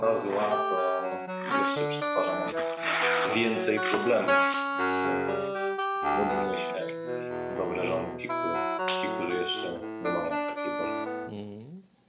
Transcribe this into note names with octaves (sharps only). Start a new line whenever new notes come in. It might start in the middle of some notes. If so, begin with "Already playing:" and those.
B2
A3
G4
C#4
F#3
F#3
C#4
D3
D4
E3
E3
E3
B3
A2
F#3
F#4
C#4
C#4
C#4
F#2
C#3
G3
G4
G4
D2
B3
E3
E3
B2
E2
E2
B2
B2
E4
F#3
F#3
A2
F#4
A2
A2
D4
D4
D4
A2
B3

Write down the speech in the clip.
ta zła to jeszcze przysparza nam więcej problemów. Módlmy się o dobre żony, ci, które ci, którzy jeszcze nie mają takiej możliwości. Mm.